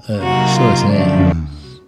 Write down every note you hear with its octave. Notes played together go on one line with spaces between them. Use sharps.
C3 D#3 F#3 A#3 F#4
F4
F#2 D3 F3 A3 D4